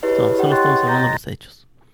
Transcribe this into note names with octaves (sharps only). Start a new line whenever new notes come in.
E4 G4 G#4 B4 C#5 D#5
G4 C#5 D#5 F#5 G5
D#5 C6 C#6 F#6 A6
D#5 A#5 G6 A6 A#6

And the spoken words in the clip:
So- Solo estamos hablando de los hechos.